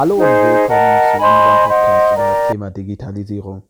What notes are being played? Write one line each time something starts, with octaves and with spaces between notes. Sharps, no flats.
D#4 G#4 C5
A#4 D#5 F#5 A5
C5 D#5 G#5 B5
C5 D#5 F#5
A#4 D5 G5 A#5